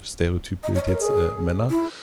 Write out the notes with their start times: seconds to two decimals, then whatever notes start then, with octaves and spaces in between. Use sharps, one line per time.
0.63 D#5
0.75 C#5
0.88 A#4
1.00 G#4
1.70 E4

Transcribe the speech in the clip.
Stereotypbild jetzt äh, Männer.